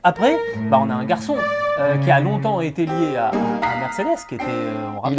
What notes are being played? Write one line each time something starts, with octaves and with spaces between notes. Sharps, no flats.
A#4
A2
D5
C#3
C4 G4
G3 A#3 D#4 G#4
F5 A#5 D#6 F#6 B6 C7
C4 D4 G5 C7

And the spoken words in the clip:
Après, bah, on a un garçon euh, qui a longtemps été lié à, à- à Mercedes, qui était, euh, on il